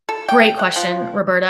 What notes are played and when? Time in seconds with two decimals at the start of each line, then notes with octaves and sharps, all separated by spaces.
0.09 A4
0.28 G5
0.59 F#5
0.76 F3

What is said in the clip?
Great question, Roberta.